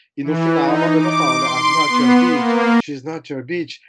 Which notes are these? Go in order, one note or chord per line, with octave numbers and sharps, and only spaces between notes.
E3
D#4
D6
C6
B3
A#3